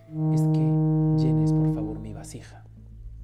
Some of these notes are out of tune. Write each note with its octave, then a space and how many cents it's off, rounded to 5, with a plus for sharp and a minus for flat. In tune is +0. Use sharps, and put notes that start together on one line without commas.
D#3 +5